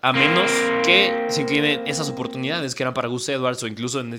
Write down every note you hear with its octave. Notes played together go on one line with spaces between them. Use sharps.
A#3 C4